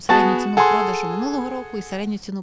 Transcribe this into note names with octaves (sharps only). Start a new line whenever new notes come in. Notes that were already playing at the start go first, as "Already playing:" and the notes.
B3 F#4 G#4 A5 A6
G#4 A4 F#5 G#5 C6